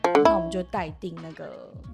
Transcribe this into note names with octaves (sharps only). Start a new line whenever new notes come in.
F3
D3
E4